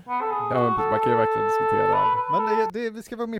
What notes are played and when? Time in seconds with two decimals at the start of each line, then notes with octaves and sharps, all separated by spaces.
0.08 B3
0.21 A4
0.31 G#4
0.54 F#4
0.77 A4
1.00 A4
1.92 B4
2.16 B4
2.39 A4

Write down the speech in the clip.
Mm. Ja men precis, man kan ju verkligen diskutera Men det, det, vi ska vara mer